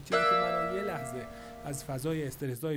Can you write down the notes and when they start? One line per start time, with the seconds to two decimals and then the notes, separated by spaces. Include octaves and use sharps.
0.12 A#3 D5 E5 F#6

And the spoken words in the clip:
چیزی که منو یه لحظه از فضای استرسای